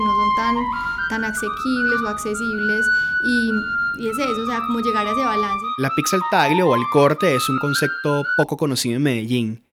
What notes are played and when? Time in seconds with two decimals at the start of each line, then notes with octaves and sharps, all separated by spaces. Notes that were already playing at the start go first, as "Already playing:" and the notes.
Already playing: C6
0.55 A#5
0.60 B5
0.73 F6
0.86 F6
0.98 G6
1.18 F#6
1.37 D6
1.47 D#6
1.56 E6
1.66 F6
1.76 F#6
1.89 D6
2.02 D#6
2.34 F6
2.53 F#6
2.73 F#6
3.31 F#6
3.50 F6
4.08 E6
4.21 E6
4.27 D#6
4.47 D6
4.58 E6
4.65 D#6
4.86 D#6
5.04 D6
5.63 D#6
5.88 E6
6.02 D#6
6.21 A#5
6.34 A#5
6.40 A5
6.53 A#5
6.66 C6
6.78 D6
7.18 D#6
7.37 E6
7.56 F6
7.66 F6
7.75 G6
7.85 F6
8.16 F6
8.25 F#6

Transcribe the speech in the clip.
no son tan tan asequibles o accesibles y, y es eso, o sea, como llegar a ese balance. La pizza al tagle o al corte es un concepto poco conocido en Medellín.